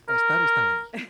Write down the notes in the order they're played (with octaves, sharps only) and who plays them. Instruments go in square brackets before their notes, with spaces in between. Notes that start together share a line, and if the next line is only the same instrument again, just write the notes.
[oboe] A#4